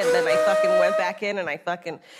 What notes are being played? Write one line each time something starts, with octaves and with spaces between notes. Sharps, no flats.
B4
D#5